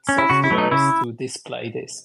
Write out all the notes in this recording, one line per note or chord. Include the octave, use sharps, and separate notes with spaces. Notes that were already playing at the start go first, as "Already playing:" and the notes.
C#4
E4
C#3 F#4
E4
F#3 A3
D#4
C#3 E4